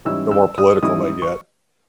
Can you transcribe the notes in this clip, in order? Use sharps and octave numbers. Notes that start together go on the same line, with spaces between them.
G#2 E3 G3 C#4 E4 E6
E6
D#6
G#2 E3 G3 C#4 E4 D#6
C#6